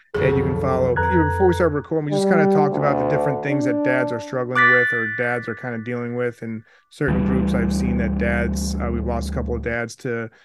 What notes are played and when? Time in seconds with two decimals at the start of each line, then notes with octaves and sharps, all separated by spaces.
0.14 B1 F2 D3 G#4 A4
0.96 F2 A4 B4 A#5 F#6 G#6
2.12 G3
2.72 D2
3.51 D4
4.56 D6 F#6 A6 B6
7.08 D2 C#3 E3 G3